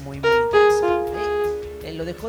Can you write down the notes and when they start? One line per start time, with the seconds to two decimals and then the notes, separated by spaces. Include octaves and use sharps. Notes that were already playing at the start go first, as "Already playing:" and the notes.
0.24 A#4
0.53 G#4
0.83 F4
1.14 G#4